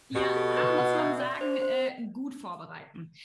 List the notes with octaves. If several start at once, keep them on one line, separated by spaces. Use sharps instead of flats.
B2 G4
A4
B4
F#5
E5
D5
C5
C5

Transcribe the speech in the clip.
Ja, A, muss man sagen, äh, gut vorbereiten.